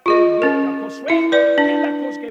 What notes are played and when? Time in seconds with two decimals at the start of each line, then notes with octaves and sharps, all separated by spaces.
0.06 F4 G#4 D#5
0.42 C#4 A#4
1.08 E4 E5
1.32 B4 D5
1.58 D4